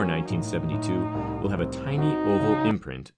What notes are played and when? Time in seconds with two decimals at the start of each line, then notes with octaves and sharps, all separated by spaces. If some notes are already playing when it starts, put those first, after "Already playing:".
Already playing: F#3 A#3 C#4
0.30 A2 D#4
0.72 A2
1.15 C2
1.57 C4
1.98 D#4 F#4
2.40 C#3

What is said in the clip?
1972 will have a tiny oval imprint